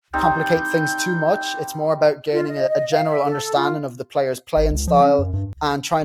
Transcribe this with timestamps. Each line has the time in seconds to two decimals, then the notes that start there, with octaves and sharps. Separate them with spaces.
0.13 G3 C4 D#4 G6
2.33 F4
2.48 D#5
2.69 D#5
2.92 F5
3.05 E5
3.24 A4
3.55 F4
4.57 G#1
4.71 C#2
4.87 F3
5.01 C#4
5.19 F#2
5.33 G2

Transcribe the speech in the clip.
complicate things too much. It's more about gaining a, a general understanding of the player's playing style and trying